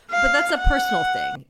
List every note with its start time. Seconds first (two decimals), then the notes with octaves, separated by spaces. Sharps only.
0.11 F5
0.57 F#5